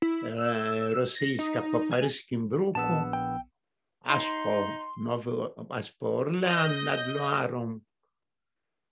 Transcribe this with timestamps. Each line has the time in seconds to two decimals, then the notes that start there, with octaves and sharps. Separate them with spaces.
0.02 E4
0.37 E6
1.15 A#6
1.39 D#4
1.92 G#5
2.75 A#1 B3 A5 E6
3.13 G5
4.10 D#4 C6
6.45 D#5 G6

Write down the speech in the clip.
e, rosyjska po paryskim bruku, aż po, Nowy, aż po Orlean nad Loarą.